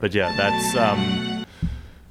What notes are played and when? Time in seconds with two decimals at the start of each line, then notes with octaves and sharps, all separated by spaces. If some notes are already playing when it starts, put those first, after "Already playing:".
0.23 B2 F#3 A3 A5
0.97 F#5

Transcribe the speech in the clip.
But yeah, that's um